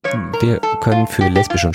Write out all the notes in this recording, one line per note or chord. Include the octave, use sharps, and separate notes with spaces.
G2 F3 C#5
A#4
A4
F4
G4
G4
F4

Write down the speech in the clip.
wir können für lesbische und